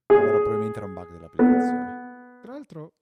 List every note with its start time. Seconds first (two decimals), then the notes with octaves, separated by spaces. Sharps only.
0.10 G#4
1.39 B3